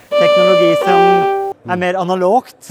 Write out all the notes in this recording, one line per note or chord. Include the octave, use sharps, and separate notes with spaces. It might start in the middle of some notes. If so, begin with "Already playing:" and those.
D5
G4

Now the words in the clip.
teknologi som er mer analogt Mm.